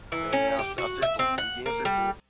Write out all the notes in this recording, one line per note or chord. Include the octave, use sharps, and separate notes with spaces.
E3
C#4
G4
F#4
E5
C4
F#5
A#3
G3